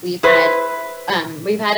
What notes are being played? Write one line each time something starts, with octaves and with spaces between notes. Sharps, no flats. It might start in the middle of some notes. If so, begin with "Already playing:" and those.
E4 B4 C5